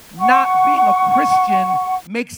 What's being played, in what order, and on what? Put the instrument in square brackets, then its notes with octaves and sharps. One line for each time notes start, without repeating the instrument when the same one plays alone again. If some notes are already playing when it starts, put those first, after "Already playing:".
[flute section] F#5 C#6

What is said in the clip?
not being a Christian makes